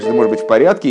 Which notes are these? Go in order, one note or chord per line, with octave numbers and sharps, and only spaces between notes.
A4 D#5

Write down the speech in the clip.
же это может быть в порядке,